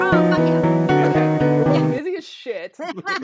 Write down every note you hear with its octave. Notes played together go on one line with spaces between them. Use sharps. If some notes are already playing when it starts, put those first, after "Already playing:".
Already playing: F#3 B3 F#4
F3 D#4
E3 B3
E3 F#3
D3 F#4
D#3 D#4
D3 B3
C3 D#3